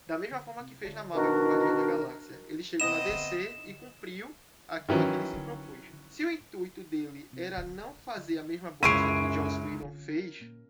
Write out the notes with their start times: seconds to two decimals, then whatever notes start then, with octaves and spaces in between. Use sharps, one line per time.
1.15 B2 D#3 D4 F#4 A#4
2.80 B3 C4 D#5 E7
4.89 D#3 E3 F#3 C#4
8.83 C#2 F#2 G#3 E4 C#5 C6 D7 D#7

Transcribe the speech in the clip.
Da mesma forma que fez na Marvel com Guardiões da Galáxia. Ele chegou na DC e cumpriu aquilo a que ele se propôs. Se o intuito dele era não fazer a mesma bosta que Joss Whedon fez,